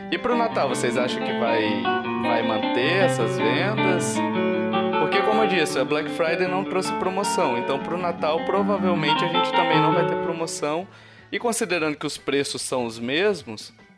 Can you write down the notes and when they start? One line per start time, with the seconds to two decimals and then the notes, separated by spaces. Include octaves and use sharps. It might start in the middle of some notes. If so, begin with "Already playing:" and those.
Already playing: G3
0.12 C4
0.31 G3 D#4
0.52 C3
0.70 A3 D4
0.89 A#2
0.95 D4
1.08 A3
1.21 C4
1.28 A3
1.46 C4 D#4
1.66 A#2
1.85 A#2 F#4
2.05 A#2
2.24 C4 D#4
2.43 C4
2.63 C4 D4
2.82 C3
3.01 C3 C4
3.20 F#3
3.39 C3 D4
3.58 C3
3.77 A3 D4
3.97 A2
4.15 A2 D#4
4.35 F#3
4.54 A2
4.73 F#3 G4
4.93 F#3 A4
5.12 C4 G4
5.32 D3
5.50 F#3
5.69 D3
5.88 D3
6.08 C4
6.27 F#3
6.46 D3
6.66 D3
6.85 A3 A4
7.04 A3
7.23 F#2 A#4
7.42 F#3
7.61 A3
7.81 F#2
8.00 F#2
8.19 F#2
8.38 C4
8.57 G2
8.77 G2
8.96 D#3
9.08 A#4
9.16 C4 C5
9.34 C4 A4
9.53 C4 A#4
9.72 D#3 A4
9.92 F#3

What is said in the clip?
E pro Natal, vocês acham que vai, vai manter essas vendas? Porque, como eu disse, a Black Friday não trouxe promoção. Então, pro Natal, provavelmente a gente também não vai ter promoção. E considerando que os preços são os mesmos,